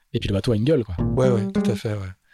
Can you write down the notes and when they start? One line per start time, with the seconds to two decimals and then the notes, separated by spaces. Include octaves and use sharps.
0.98 G#1 A#2
1.24 G3
1.56 G3 G#3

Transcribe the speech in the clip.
Et puis le bateau a une gueule quoi. Ouais, ouais, tout à fait.